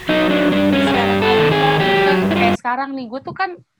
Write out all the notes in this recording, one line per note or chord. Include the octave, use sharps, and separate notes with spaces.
F#3 D#4
D4
G2 D4
C#4
G#4
G2 G4
A4
D#3
G#4
F#3 G4
G2
E4
F4